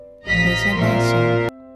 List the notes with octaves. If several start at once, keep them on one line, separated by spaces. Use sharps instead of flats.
A1 F3 D#5 A#5 B6
A#2 A#4 C6